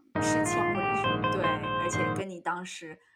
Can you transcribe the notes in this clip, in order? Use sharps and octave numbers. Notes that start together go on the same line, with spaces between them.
A#1 G#2 D#3 G#3 D#4
F4
G4
A#1 G#2 D#3 G#3 C5
C5
C5
C5
A#1 G#2 D#3 G#3 C5